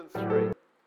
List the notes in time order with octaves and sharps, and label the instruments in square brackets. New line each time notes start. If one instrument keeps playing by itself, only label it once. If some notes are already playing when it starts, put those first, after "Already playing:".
[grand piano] A2 F#3 G3 G4
A3 A4